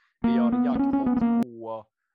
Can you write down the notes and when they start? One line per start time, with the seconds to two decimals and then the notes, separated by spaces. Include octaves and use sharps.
0.24 A#3
0.52 B3
0.75 B3
0.79 C#4
0.93 C#4
1.06 B3
1.17 B3
1.21 A#3